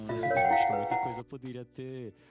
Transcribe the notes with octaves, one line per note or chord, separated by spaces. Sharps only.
F4 E5
F5
A#4 C#5
G5
F#5
E4 F5
F#5
G#4 B4
E4 F#5